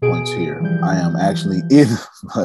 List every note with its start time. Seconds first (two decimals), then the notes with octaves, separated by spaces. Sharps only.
0.02 B2 G#4 D7
0.60 E3 F3 G3 G6